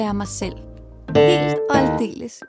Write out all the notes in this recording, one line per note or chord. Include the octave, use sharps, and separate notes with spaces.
D3
D#2